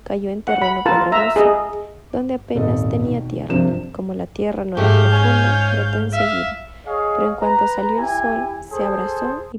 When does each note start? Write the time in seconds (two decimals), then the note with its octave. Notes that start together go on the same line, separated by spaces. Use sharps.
0.48 F#5
0.62 B5
0.86 F4 A#4 A5
1.12 E5 A#5
1.36 G#4 D#5
2.54 D#1 G#1 A4 D#5
3.02 B2 D#3
3.49 G2 C3 F3 A#4 C5 E7
4.77 G#2 A3 G4 F5 G6
5.13 C#4 C#5 G#5
6.13 E5 F5
6.86 G#4 C#5 D#5 F5
7.40 B4 A#5
7.97 E4 G4 G#5
8.71 G#4 A4 C5